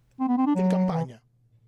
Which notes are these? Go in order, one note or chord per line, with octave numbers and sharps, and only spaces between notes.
C4
B3
C4
D4
F#3
E3